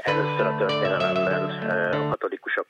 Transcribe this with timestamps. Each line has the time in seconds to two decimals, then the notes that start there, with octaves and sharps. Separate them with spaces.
0.07 D3 B4
0.39 A3
0.69 D3 D5
0.85 E5
1.00 F#3 E5
1.16 E5
1.31 D3
1.62 A3
1.93 D3